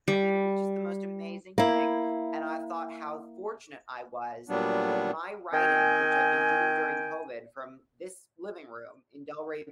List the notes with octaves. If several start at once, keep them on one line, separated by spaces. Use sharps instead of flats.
G3
A#3 E4
A#2 F#3 G3 B3 D4
D#3 C4 G5 G#5